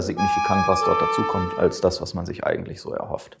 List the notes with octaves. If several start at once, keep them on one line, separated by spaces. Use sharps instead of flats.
G#5 D6
A4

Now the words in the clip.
signifikant, was dort dazukommt, als das, was man sich eigentlich so erhofft.